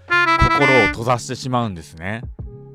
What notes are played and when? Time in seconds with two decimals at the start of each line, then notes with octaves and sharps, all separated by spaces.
0.11 F4
0.26 E4
0.38 E4
0.49 E4
0.60 D4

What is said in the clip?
心を閉ざしてしまうんですね。